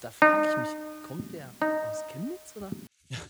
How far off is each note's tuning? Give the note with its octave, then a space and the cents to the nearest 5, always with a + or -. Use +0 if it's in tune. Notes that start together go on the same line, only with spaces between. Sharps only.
D#4 -30
D#4 -10